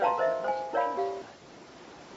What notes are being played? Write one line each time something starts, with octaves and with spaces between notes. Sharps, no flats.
B4 F5 G5 A5 A#5 C6
A#4 C5 D#5 E5
C5 G#5
E4 A#4 C#5 D5 F5 B5
G4 F5